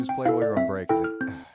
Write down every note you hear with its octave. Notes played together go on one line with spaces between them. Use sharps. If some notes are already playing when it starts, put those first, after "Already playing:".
Already playing: C4
G5
E4 A4 F5
D5
C4 E5
E4 A4 G5
F6
C4 G6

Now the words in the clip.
just play while you're on break. Is it